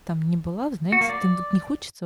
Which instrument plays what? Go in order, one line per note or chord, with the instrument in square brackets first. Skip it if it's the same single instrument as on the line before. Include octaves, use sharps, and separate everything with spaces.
[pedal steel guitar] F#4
A#3
D5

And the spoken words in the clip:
там не была, знаете, там вот не хочется